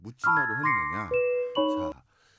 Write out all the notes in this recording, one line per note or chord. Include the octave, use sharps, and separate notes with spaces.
A5 B5 C#6 E6 F6
G#6 A6
C6 D6 A#6 C7 C#7
B4 E7
D#4 C#5 B5 C#6 F#7